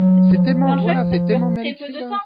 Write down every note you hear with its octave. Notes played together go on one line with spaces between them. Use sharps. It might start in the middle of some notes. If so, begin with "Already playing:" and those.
Already playing: F#3
F3